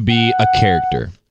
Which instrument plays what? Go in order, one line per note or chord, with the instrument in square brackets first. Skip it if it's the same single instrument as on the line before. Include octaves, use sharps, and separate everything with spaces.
[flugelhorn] F#5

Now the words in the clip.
be a character